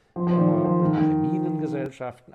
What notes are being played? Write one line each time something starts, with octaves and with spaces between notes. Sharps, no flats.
F3
F3
D#3
F3
F3
D#3
D#3